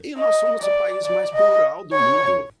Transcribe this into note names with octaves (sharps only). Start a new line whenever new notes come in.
D#5
D5
D5
D#5
C#5